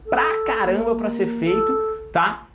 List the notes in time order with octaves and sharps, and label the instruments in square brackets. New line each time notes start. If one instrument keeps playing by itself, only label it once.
[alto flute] A4
A#3
A4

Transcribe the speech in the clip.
pra caramba para ser feito, tá?